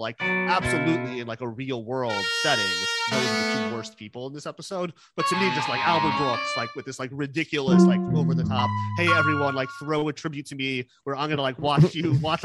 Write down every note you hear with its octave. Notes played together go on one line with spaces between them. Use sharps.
F#3 B3 D5
B2 E4 F4 A4
A#4
A3 B3
C#5
B2
C3 G#5
G#2
C#4
D5
F#3 F4
B2 E3
G#2
B5
C#6 F6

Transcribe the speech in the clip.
Like absolutely in like a real world setting, those are the two worst people in this episode. But to me, just like Albert Brooks, like with this like ridiculous like over the top. Hey everyone, like throw a tribute to me where I'm gonna like watch you watch